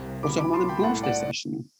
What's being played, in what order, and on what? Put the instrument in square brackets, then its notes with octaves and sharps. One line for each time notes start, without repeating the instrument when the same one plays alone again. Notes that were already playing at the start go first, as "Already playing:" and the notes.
Already playing: [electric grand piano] C2 C3
B2 B5 D6
B5 D6
C2 A5 C6
G5 B5
A2 F#5 A5
D5 F#5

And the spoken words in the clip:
Och så har man en booster session.